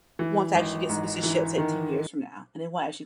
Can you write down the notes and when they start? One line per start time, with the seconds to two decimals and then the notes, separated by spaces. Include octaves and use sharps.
0.19 E3
0.54 G#1
0.89 G#2
1.23 E3
1.58 D#3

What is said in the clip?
want to actually get citizenship, say 10 years from now, and they want to actually